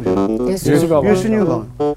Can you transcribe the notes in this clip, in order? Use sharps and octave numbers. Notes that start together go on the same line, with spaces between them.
F#2
G2
A2
B2
E3
F#3
F#3
E3
D3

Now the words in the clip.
하잖아요. 예수. 예수가 왕. 예수님 왕.